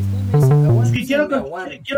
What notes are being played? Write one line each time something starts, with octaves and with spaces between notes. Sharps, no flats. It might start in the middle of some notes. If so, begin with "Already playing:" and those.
Already playing: G2
D3
C3
D3
A#2